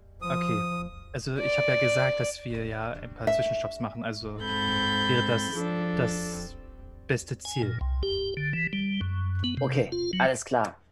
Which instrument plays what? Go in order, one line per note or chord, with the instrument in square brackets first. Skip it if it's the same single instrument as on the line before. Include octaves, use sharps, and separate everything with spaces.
[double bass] F3 [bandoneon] D#6
[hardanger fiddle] D5
[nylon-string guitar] E5
[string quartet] G#2 C4 A4 B5 G6
F3 D4 A4
[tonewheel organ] G#5
A#2
C2
G4
D3
E3
G3
F#2
B3
C3
F4
F#3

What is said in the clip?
Okay. Also ich habe ja gesagt, dass wir ja ein paar Zwischenstopps machen. Also wäre das das beste Ziel. Okay, alles klar.